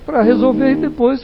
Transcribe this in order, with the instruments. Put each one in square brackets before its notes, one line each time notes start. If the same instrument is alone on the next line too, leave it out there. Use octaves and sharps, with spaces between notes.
[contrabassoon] G#2
D#2